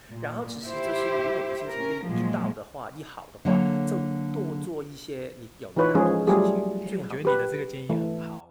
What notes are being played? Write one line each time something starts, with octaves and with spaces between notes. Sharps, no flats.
A#2
E4 G4 C5 E5
C#4 A#4
A#2 F3 F#3 G#3
D3 F#3 A#3 A4 C#5
E3 D#4 F4 B4 C#5
F3 G#3 C#4 G#4
F#3 G3 A3 F4 G4 G#4
G4 B4
E3 A3